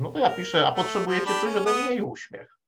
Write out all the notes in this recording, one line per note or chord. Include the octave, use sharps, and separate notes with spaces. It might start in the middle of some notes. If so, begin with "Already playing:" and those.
A#4
A3
F3
D4 G4 B5
C#4
B3 D#6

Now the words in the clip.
No to ja piszę, a potrzebujecie coś ode mnie i uśmiech.